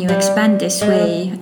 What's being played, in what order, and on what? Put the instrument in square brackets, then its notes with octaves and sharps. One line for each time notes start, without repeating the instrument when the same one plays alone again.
[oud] G3
G#3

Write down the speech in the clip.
you expand this way